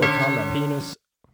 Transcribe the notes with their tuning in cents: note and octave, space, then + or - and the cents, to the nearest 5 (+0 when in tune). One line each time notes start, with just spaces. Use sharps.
D3 +25 C#4 +25 C#5 -40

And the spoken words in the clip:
hårdtallen. Pinus.